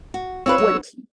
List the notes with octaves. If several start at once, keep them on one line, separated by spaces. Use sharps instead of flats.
F#4
C4 F4 B4 C#5 E6
F#3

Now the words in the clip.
问题。